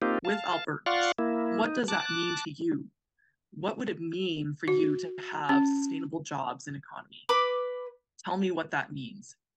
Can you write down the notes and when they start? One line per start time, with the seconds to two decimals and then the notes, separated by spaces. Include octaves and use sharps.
0.02 A#3 C4 D#4 F4 G4
0.25 F5 A5
0.86 F4 D5 F5 F#5 C6 C#6
1.19 A#3 E4
1.64 D#4
1.88 A5 D6 F#6
4.68 F#4
5.49 C#4
7.29 B4 B5 D6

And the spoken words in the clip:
with albertans. What does that mean to you? What would it mean for you to have sustainable jobs and economy? Tell me what that means